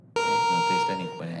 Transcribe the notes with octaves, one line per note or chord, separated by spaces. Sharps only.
A#4